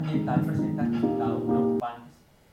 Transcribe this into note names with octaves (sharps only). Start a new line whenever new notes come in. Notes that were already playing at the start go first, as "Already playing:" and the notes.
Already playing: D#3
G#3 D#4
D#3
G#3 D#4
A#2
A#3 D#4 G4
A#2
A#3 D#4 G4